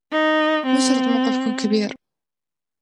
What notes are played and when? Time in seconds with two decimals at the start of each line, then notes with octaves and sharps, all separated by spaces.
0.12 D#4
0.66 C4